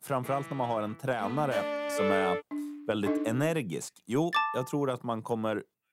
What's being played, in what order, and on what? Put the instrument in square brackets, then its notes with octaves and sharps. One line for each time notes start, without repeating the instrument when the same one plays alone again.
[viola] E3
A3 B3
[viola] D4 [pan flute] D5
[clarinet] A4
[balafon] D4
D4 D#4 A4 D#5
[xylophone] A5 D6 A6